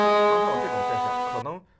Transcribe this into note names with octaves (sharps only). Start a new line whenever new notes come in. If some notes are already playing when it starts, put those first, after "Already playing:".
Already playing: G#3
B3